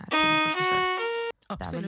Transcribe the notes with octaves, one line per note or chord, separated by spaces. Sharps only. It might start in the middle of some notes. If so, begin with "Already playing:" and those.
D#4
F#4
A#4